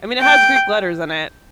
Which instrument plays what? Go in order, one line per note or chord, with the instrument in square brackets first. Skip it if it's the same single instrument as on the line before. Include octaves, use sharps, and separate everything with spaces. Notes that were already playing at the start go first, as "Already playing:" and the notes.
[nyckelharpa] G5